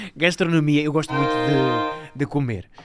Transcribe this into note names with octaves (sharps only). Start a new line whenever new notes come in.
D#4 F4 A#4 C5 G5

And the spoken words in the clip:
gastronomia, eu gosto muito de, de comer.